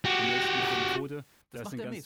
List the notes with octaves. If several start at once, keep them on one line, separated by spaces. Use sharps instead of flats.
F#4 G4